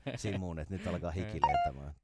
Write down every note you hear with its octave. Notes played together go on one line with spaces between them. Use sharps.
A#5
F#5
F5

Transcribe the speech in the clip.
simuun, että nyt alkaa hiki lentämään.